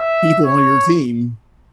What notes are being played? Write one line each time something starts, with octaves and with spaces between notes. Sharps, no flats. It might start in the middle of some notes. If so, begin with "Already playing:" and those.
Already playing: E5
C#5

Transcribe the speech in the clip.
people on your team